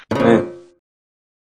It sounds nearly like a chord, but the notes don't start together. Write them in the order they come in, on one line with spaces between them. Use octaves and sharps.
A2 C#3 F2